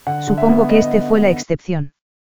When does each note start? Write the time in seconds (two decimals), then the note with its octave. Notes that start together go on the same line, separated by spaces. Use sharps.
0.07 D3 F#5
0.28 D3
0.38 E5
0.49 B3
0.70 D#5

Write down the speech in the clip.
supongo que este fue la excepción.